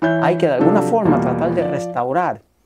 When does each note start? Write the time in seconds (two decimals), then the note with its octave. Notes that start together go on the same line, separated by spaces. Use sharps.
0.02 E3 E4 C#5 E5 G6
0.59 C3 F3 F#3 D4 A4
1.05 E2 B2 G3 A#3 F4
1.59 F3 D5